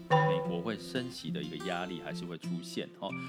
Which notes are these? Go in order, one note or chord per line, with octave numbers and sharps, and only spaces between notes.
D#3 B4 G5 B5